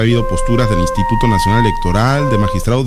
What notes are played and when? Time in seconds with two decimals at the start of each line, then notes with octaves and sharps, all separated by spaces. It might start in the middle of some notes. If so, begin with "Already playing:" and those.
0.12 C5
0.96 A#5
2.18 C5